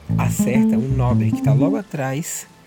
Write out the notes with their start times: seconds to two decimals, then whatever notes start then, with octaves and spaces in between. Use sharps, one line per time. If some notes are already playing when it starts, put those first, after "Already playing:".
0.09 A1
0.39 G#3
0.55 A3
0.90 B1
1.10 A2
1.33 C4
1.46 C#3
1.60 C#4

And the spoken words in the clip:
acerta um nobre que está logo atrás